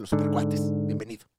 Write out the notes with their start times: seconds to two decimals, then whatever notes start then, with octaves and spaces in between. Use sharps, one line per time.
0.12 G#2 D3